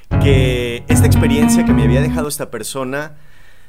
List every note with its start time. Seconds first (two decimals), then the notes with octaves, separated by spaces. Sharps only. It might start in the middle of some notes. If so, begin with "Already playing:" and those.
0.11 G#1 F#2 C#3
0.90 G#1 F#2 C#3 B3
1.16 A#3
1.42 A#3
1.68 C#2 C#3 B3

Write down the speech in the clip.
que esta experiencia que me había dejado esta persona